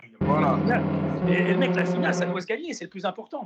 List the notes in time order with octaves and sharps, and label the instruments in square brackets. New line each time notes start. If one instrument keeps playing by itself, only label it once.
[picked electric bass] F#2 D#3 G3
F3 F#3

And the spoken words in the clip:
Dis, Voilà. finale- Et, et le mec, la finale, ça doit se gagner, c'est le plus important.